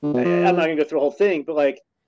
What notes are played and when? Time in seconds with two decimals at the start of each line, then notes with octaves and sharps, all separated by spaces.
0.03 D3
0.14 B2
0.25 F3